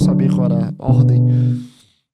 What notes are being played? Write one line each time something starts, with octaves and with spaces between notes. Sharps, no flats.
D3 F#3
B2 D3